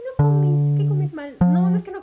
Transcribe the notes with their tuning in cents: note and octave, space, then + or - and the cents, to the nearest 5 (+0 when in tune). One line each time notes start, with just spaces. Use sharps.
D3 -20
F3 +30